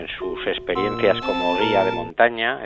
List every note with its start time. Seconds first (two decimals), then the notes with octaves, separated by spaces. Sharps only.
0.20 F#4 E5
0.75 A#2 A#4 F#5 C6 E6
1.22 C4 A5
1.59 A#2 G4 A#4 B4 A#5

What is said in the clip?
sus experiencias como guía de montaña.